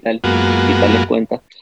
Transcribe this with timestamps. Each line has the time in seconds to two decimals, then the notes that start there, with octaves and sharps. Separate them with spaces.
0.24 F#2 G#3 A#3 B3 F4 F#4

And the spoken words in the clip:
tales y tales cuentas.